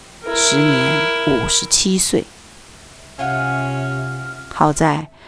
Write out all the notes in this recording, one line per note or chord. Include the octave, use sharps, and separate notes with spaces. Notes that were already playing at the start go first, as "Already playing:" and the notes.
E4 A#4
C3 C#4 F4 E5 F#5 F6